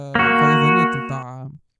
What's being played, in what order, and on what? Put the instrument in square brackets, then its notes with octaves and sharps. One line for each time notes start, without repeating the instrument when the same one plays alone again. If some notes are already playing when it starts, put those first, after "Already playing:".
[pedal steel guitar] A#3 F#4